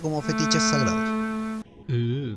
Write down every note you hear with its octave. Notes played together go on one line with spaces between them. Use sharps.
A3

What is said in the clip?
como fetiches sagrados. Uh,